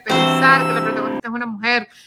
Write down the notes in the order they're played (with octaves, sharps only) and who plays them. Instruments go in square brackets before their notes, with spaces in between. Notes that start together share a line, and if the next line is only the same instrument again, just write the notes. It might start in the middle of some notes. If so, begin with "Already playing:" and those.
[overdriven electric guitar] G2 C3 [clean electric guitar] E3 E4 F#4 [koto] C4 C5 [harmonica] E6